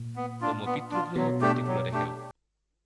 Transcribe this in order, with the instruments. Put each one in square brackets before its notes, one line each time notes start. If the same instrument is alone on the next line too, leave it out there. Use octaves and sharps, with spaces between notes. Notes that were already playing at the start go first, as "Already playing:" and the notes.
Already playing: [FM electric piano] A#2
[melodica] B3
D4 F4
B3
D4 F4
[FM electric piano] B2 [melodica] F#3
[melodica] A3 D4 G4
F#3
A3 D4 G4